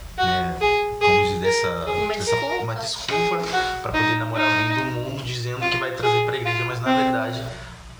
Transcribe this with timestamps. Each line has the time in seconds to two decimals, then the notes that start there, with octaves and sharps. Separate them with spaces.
0.18 F#4
0.61 G#4
1.02 G#4
1.45 A#4
1.86 G#4
2.27 A#4
3.11 G#4
3.53 F#4
3.94 D#4
4.36 D#4
5.62 F4
6.03 G#4
6.46 F4
6.86 C4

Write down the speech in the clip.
né? Como diz, dessa, Uma dessa desculpa. uma desculpa para poder namorar alguém do mundo dizendo que vai trazer para a igreja, mas na verdade